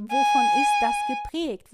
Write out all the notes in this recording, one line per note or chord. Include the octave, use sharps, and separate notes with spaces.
G#5